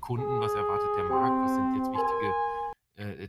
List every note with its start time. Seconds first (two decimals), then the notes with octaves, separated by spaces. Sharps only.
0.19 G#4
1.09 C4 G4 G5 C6
1.95 A#4 G#5 C6